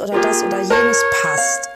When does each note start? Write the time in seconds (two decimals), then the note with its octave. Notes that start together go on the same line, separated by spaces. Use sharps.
0.12 A#3 F4 G4 G#4
0.70 A#4 C#5 A5 A#5
1.38 F5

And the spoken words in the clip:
oder das oder jenes passt,